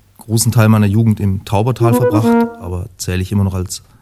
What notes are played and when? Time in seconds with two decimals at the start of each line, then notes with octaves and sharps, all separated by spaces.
1.80 F4
1.91 B3
2.01 B4
2.11 D#4
2.22 A#3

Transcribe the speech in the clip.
großen Teil meiner Jugend im Taubertal verbracht, aber zähle ich immer noch als